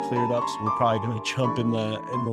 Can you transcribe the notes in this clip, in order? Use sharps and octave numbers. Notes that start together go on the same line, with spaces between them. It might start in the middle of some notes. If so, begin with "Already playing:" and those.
Already playing: D3 G3 A#3 C#4 G#5 A#5
A5 B5
C#6
A#5 C6
C6 D6
E3 A3 D4 B5 C#6
C6